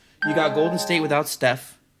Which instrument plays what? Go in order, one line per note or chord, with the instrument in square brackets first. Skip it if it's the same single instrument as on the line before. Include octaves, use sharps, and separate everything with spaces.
[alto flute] G#3 [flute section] C#5 G5 A5 [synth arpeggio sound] G6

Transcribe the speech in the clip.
you got Golden State without Steph,